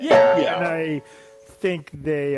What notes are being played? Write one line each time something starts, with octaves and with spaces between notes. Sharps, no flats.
A4 C#5 D5 F5 A5 A#5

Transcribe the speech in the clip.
yeah, yeah. and I think they.